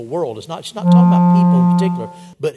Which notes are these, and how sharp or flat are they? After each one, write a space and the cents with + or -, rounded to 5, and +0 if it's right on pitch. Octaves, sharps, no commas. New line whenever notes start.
F3 +15